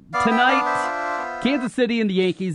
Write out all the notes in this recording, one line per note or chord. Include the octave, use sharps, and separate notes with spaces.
B3 D5 F5
E5 G5
D4 D5 F5
C5 E5
F4
B3